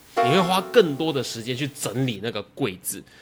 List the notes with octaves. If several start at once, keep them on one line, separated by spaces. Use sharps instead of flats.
A3 C4 F#4 A#4 F5